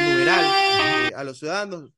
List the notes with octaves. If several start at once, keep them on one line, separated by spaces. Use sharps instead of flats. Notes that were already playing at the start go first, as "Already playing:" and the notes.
Already playing: F4
G4
D#4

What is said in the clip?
numeral eh, a los ciudadanos.